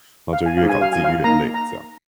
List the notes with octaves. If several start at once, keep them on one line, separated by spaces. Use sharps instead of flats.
F5
G#5
F5
G#5
F5
G#5
F5
A#3 D#4 A#5
A#5